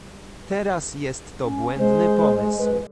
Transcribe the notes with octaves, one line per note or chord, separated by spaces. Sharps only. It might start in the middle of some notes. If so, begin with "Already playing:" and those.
C#4
G#3 C5
B4